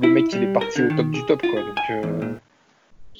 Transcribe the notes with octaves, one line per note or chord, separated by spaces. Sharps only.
E4
G3
A#4
D3
D#3
G#4
F4
G#4
G#5
E2
A#2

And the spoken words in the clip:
le mec il est parti au top du top. quoi. Donc, euh,